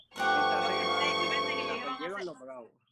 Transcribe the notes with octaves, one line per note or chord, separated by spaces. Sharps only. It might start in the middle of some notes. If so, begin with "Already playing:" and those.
G2 F3 A3 G4 F#5 C6 C#6